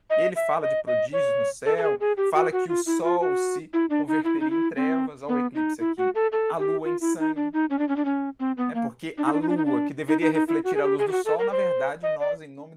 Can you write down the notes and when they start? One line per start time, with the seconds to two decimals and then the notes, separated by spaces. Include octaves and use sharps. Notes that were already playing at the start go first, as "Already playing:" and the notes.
0.10 D#5
0.36 E5
0.62 D#5
0.87 D#5
1.13 C#5
1.65 A4
1.78 A4
1.83 G#4
2.00 G#4
2.17 G4
2.35 F#4
2.52 F#4
2.68 F4
2.87 E4
3.04 F4
3.21 F#4
3.73 E4
3.90 D4
4.08 D#4
4.24 E4
4.40 D#4
4.50 E4
4.76 C4
5.29 B3
5.55 D#4
5.80 E4
5.98 F#4
6.15 A4
6.32 A4
6.59 G4
6.85 F4
7.01 E4
7.19 D#4
7.36 D4
7.53 D#4
7.70 C#4
7.79 D4
7.89 C#4
7.96 D4
8.05 C#4
8.40 C4
8.57 B3
8.74 A#3
9.18 D4
9.25 D#4
9.33 D4
9.42 D#4
9.49 D4
9.57 D#4
9.65 D4
10.08 D#4
10.21 D#4
10.34 D#4
10.48 E4
10.64 F#4
10.75 G#4
10.82 G4
10.99 G#4
11.08 G4
11.12 F#4
11.25 A4
11.39 A#4
11.52 C5
12.03 D#5
12.20 D5